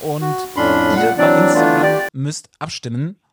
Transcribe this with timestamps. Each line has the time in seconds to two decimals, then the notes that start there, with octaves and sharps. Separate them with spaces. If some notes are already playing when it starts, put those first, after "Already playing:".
0.21 F#4
0.56 F2 A2 C#4 D4 B5 C6
0.96 A#2 F#5
1.18 E3 F#3 C4 D4 D5
1.55 E3 A3 B3 D4 F4
1.82 G4 D5